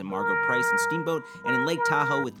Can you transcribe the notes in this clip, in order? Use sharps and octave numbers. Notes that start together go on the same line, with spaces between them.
A#4
A#4
A#4